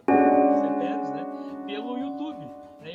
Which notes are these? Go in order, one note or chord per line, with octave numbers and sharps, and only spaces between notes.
G#3 C#4 D4 F#4